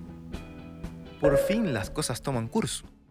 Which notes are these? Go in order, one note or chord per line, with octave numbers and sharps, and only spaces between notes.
C#5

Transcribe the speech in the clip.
Por fin las cosas toman curso.